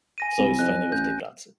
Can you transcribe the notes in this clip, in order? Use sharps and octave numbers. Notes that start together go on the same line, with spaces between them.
G#5 A#6 D#7
C2
F2 F#6
A1 G6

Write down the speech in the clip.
co jest fajnego w tej pracy.